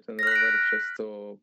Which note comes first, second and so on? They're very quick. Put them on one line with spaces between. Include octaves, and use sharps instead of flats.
A#6 F6 F#6 B6 D7